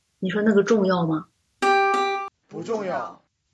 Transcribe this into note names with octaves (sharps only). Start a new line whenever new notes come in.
G4
G4